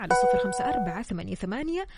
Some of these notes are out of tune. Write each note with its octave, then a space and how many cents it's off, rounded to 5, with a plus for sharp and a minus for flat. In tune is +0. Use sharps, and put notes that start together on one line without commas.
B4 +0 F#5 +15